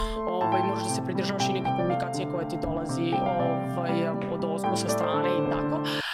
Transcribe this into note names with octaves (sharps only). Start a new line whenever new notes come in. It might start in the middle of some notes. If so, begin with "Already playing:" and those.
Already playing: A3 C6
A3
A2 A5
G5
A2 A5
C3
G3
C3 G5
C3 G5
D5
A3 F5
D3
A3
D3
C3
G3 G5
F5
C3 D5
C3
G3
G3
G3
A2 G5
A3 D5
C5
D3 A4
C5
D3
D3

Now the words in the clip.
ovaj, moraš da se pridržavaš i neke komunikacije koja ti dolazi ovaj, od ozgo sa strane i tako,